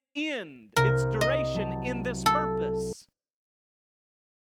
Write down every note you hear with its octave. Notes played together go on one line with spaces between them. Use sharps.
C2 A#4
D#5
F#3 A5
A4